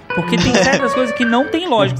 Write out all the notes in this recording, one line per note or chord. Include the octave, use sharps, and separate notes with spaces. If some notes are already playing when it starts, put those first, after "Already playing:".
B4
F3
B3
A#5
C#5
D5
D5
G6
A4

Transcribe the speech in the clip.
Porque tem certas coisas que não tem lógica.